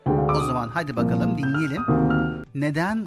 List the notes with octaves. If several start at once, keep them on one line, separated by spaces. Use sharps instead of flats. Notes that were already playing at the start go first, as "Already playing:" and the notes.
D2 D3 G#3 G5
F5
D6
D#6
C2 A#2 F3 A#3
G6
F6
D#6
D2 C3 D#3 A#3
F6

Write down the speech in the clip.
O zaman hadi bakalım dinleyelim. Neden